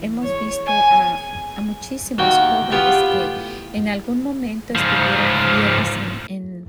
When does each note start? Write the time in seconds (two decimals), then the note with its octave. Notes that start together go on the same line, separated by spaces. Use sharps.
0.23 C#5
0.67 G#5
2.18 D#2 F#4 G5
2.71 B3 F4 G4 C#6 D6
4.75 G#2 F3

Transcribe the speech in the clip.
hemos visto a, muchísimos jóvenes que en algún momento estuvieron fieles en,